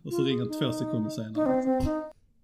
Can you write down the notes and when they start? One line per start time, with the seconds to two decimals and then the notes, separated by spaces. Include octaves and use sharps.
0.10 F4
0.30 G#4
0.49 D#4
1.35 D#4
1.46 C4
1.65 C4
1.85 D#4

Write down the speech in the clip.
Och så ringer han två sekunder senare liksom.